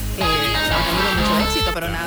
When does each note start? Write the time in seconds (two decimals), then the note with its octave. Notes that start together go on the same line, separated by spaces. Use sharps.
0.21 G#4 G#5
0.54 D#4
0.71 E3 C#4
0.97 G4 A4
1.17 G#2
1.40 A4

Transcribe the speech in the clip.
eh, Sí. ha tenido mucho éxito, pero Claro.